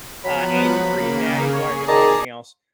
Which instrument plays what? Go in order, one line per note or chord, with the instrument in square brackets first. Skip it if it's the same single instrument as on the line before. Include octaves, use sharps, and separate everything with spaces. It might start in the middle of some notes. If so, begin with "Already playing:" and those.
[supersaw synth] F3 B3 F#6 [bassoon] F#3 [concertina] B5
[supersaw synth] C#3 A#3
[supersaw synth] G#4 [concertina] C#5
[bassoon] D#3 [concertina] D5 A5 A#5